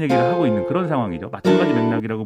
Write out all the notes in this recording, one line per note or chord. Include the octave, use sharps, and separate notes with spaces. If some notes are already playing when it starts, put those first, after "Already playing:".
F4 G#4 A4 C5 F5
D4 E4 F#4 A4 A#4 D5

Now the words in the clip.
얘기를 하고 있는 그런 상황이죠. 마찬가지 맥락이라고